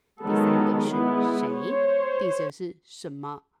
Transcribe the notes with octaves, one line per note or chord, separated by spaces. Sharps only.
D#3 F#3 G#3 B3 A4
G#3 B3 E4
C5 C#5